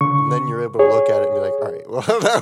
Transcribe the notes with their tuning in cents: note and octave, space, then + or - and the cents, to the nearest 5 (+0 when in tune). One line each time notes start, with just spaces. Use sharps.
D3 -45 C#6 +0
G#4 -15 C#5 +0